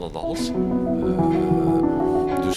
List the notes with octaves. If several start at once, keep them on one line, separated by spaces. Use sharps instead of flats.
E4
B3
F#3
B3
E4
F#3
E3
F#4
E3
E3
D4
F#4
F#4
C#4